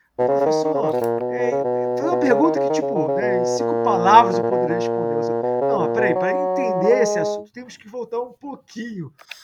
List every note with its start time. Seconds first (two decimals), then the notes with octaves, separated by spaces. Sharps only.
0.19 B2
0.28 C#3
0.40 C#3
0.46 D#3
0.64 D#3
0.74 C#3
0.83 D#3
0.93 B2
1.01 A#2
1.20 B2
1.39 B2
1.52 C#3
1.64 B2
2.02 C#3
2.11 B2
2.30 C#3
2.43 D#3
2.56 C#3
2.70 D#3
2.82 C#3
2.95 D#3
3.08 C#3
3.22 B2
3.59 A#2
4.32 A#2
4.43 A#2
4.51 B2
4.69 A#2
5.43 B2
5.61 C#3
5.79 A#2
5.98 B2
6.15 F#3
6.84 F#3
6.90 G#3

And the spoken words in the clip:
O professor, é, fazer uma pergunta que, tipo, né, em cinco palavras eu poderia responder. Eu, não, peraí, para entender esse assunto, temos que voltar um pouquinho.